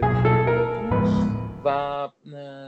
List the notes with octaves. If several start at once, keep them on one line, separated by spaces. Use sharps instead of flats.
B2 F#3 A#3 G#4
A4
A#4
A2 F3 G#3 B3 B4